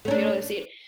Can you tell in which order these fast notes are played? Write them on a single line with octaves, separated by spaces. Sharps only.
A3 C#4 D4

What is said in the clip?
Quiero decir,